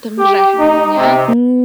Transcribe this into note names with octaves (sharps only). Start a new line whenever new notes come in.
G4
D#4
C3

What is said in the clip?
tym grzechem, no nie?